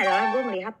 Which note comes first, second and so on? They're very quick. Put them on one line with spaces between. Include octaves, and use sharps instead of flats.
G5 C#6 A5